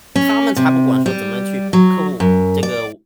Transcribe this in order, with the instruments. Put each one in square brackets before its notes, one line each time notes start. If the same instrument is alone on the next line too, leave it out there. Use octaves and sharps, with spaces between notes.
[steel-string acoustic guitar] C#4
C3
G3
F#3
F#2
D5